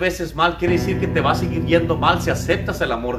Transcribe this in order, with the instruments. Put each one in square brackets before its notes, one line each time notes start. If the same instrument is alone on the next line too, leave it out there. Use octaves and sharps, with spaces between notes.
[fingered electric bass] F2 G#2 B2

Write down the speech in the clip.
veces mal, quiere decir que te va a seguir yendo mal si aceptas el amor